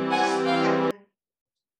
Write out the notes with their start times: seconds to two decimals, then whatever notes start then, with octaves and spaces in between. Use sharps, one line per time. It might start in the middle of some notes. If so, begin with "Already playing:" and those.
Already playing: E3 G3 C4
0.10 F#5 G#5
0.45 F5 G5